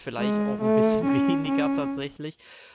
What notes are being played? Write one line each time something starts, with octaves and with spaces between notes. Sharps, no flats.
G#3
A3
C#4
C#4